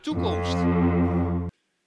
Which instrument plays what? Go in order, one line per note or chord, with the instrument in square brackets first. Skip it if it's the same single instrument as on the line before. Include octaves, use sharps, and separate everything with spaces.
[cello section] F2